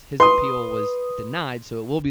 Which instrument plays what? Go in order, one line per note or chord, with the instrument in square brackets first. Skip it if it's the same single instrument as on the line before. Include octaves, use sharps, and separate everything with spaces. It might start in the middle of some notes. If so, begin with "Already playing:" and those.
[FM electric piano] B4 D#6 [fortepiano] C6